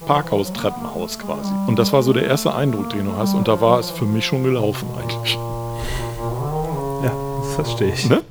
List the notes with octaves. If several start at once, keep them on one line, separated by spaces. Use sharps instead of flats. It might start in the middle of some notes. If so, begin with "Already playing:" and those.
E3
F3
E3
F3
F#3
A#3
B3
A#3
G#3
A3
G#3
G3
G#3
A3
A#3
A3
A3
G3
F3
F#3
F3
E3
F3
C3
B2
A#2
A#2
B2
A#2
A#2
B2
D3
D#3
E3
C#3
A#2
B2
C3
D3